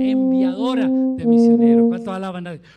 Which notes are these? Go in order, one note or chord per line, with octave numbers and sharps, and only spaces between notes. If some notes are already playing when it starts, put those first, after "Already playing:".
Already playing: C4
C4
A#3
A#3